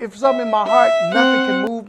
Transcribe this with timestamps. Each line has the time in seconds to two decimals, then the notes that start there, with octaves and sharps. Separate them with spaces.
0.23 E5
0.67 E5
1.13 C4 F#5